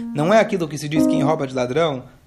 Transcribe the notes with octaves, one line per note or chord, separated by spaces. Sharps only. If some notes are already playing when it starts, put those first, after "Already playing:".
Already playing: A#3
C4 D#4